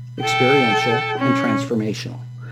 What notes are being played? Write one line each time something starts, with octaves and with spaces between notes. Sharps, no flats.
A4 G5
C#4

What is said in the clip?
experiential, and transformational.